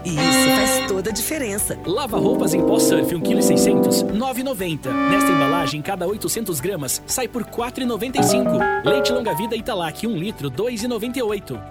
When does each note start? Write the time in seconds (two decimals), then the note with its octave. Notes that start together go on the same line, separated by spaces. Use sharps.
0.16 C4 C#6 F6 A#6
2.13 E2 G3 A3 C4 D#4 G4
2.50 C#3 C4 D#4 E4 A#4
3.22 F3 G3 B3 C4 D4 E4
4.88 C#4 D5
8.17 B2 F#3 D4 G#4 F#5 G5
8.29 G3 G4 D#5 E5
8.45 F3 A#3 D#5
8.60 G4 G#5 F6 G#6
8.86 G#4 C#5 D5 F6
9.27 A#5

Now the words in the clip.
E isso faz toda a diferença. Lava roupas em pó surf 1,6 kg, 9,90. Nesta embalagem, cada 800 gramas sai por 4,95. Leite longa-vida Italac 1 litro, 2,98.